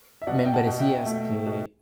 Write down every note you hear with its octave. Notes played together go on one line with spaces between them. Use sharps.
E5
B2 D5 F#5
G5
F#5 A5
B2
E5 G5
A3
B2